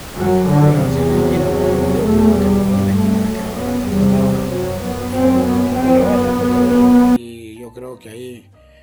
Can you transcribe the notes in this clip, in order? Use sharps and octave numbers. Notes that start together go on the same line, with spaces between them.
F#2 F#3
D3
E2 C3
F#3
E2 C3
E2 B2 A3
G3
G2
A3
F#2
B3
E2 C3 G3
F#2 F#3
B3
F#2 C4
B3
F#2 C4
B3
F#2
B3